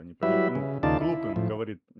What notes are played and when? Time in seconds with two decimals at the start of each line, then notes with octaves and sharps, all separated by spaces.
0.23 F#3 G3 E4 B4 E5
0.55 C#3
0.83 D#2 C#3 D#4 F4 D5 A5
1.01 E4
1.36 A2 F3